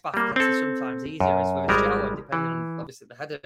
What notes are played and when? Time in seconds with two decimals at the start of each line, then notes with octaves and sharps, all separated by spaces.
0.14 G3 A#3
0.36 C4 A4
1.20 F#2
1.68 G#1 G3 G#3 A#4
2.32 E3